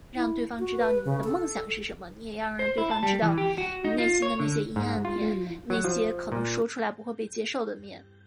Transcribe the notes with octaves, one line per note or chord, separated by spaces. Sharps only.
E4
F#4
B4
C#3
A4
C5
E4
A5
G3
E3
G4
F#4
D#4
F4
C#5
D3
G#2
F4
F#3
F3
A#2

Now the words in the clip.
让对方知道你的梦想是什么，你也要让对方知道你内心的那些阴暗面，那些可能说出来不会被接受的面